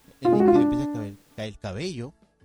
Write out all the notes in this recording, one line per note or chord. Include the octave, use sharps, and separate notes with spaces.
F4
G#3
F#4
F4
D4